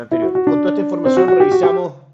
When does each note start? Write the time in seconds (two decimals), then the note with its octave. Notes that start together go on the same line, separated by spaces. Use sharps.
0.11 E4
0.22 F#4
0.35 F#4
0.47 D4
1.05 C4
1.17 F#4
1.28 F#4
1.40 G4
1.52 F#4
1.63 G4